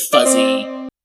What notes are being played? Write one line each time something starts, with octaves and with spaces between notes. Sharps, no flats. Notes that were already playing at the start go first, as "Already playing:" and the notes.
D5
D#5
C4